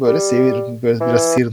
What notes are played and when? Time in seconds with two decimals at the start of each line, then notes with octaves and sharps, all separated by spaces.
0.07 G3
1.01 E3